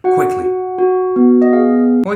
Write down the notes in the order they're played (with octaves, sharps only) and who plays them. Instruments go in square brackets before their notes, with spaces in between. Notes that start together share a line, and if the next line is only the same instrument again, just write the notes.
[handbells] F#4 F#5
F#4
F#4
B3
D#5
G#4 F5